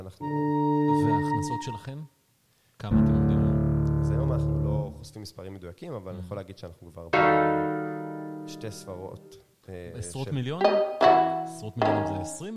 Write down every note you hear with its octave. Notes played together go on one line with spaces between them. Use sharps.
D3 A#5
D2 A2
D#3 G3 D#4 F#4 A4 F5
G4 D#5
E3 E4 F#4
D#3 C#4